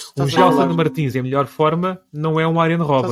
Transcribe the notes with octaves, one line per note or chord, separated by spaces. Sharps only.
C4 B4 A#5 C#6